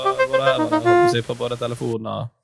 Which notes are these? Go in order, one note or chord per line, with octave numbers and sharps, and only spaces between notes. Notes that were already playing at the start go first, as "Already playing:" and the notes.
G4
C5
C5
C5
D#4
D#4
F4